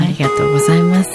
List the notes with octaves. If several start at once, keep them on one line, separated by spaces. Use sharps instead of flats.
G#4